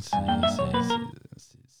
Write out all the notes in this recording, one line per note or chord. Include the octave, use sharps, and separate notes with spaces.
G2 G#5
A#3 G5
G2 E5
B1 C#5
A#3 B4
A#4